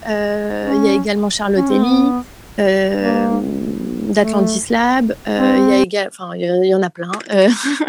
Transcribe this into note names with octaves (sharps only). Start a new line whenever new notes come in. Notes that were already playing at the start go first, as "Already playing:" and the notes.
C#4
C#4
C4
B3
A#3
A3
C4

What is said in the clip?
Euh, il y a également Charlotte Ellie d'Atlantis Lab. il y il y en a plein.